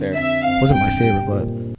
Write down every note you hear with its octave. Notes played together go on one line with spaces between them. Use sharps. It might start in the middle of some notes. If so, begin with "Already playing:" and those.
Already playing: F2 D3
F2 E5
F2 F5
G1 G5
G3
A#2